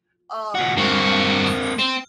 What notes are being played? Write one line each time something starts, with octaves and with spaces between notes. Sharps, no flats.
A#2 F#4
G2 A#3 C4 F#4
C4